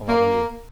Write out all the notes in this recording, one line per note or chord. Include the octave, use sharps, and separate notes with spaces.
A#3